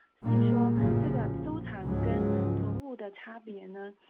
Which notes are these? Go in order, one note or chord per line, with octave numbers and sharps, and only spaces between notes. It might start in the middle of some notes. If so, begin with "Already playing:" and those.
A#2 G3 G#3 A#3
A1 F#2 C#3 F3
A#1
C#2 G#2 F3 F#3 G#3